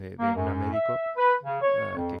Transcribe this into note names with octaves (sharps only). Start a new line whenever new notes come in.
A#3
F#2
E5
B4
C#3
C#5
F2